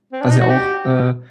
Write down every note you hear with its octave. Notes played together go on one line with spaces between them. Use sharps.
C4
D4
D#4
F#4
G4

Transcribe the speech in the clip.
was ja auch äh,